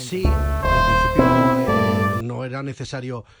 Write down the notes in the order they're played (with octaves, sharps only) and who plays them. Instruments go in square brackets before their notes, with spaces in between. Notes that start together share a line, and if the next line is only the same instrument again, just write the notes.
[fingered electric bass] C#2 [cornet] A3
[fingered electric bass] D#1 [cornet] C5
[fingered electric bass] B2 C4 [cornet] E4
[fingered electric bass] G2 A3 [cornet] D5